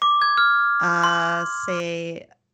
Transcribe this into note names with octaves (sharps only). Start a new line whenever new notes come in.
D6
G#6
F6
C6